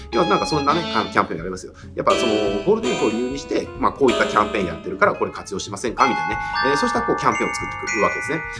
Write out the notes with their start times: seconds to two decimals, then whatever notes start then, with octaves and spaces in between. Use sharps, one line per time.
0.13 G#5
0.69 A3
2.10 G3 A3 E4 G4 B4
2.83 D2 B3 F5 G5
2.99 B3
4.08 G3 A3 D#4 G#4
5.98 G#5 A5 C#6 F#6 C7
6.53 A#5 D6 G6 A6
7.32 C7 C#7 F7
7.87 F#6 B6 C7 D7 D#7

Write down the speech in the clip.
要はなんかそんなね、キャンペーンやりますよ。やっぱそのゴールデンウィークを理由にして、まあこういったキャンペーンやってるからこれ活用しませんか？みたいなね。えー、そうしたこうキャンペーンを作っていくわけですね。